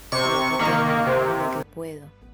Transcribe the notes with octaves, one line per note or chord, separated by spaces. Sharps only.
C3 C#6
D#3 A#3
C3